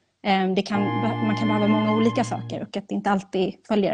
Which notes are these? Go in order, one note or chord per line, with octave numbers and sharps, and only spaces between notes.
A#2 A#3 D4 G#5 C6